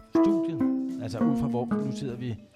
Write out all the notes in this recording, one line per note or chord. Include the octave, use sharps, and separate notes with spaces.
E4
C4
A#3
G#3